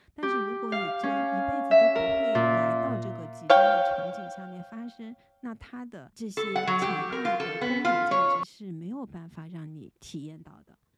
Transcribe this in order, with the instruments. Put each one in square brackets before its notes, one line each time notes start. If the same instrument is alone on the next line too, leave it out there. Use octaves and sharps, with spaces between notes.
[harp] G4
F5
C#4
E5
A#4
A#2
[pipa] C#5 F5 G5
[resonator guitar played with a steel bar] A4
F#5
F#3
G4
A#4
F4
A4
B3
F4
C#5